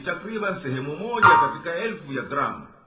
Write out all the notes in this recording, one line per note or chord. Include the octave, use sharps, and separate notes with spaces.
A#5 C6 D6 D#6 F6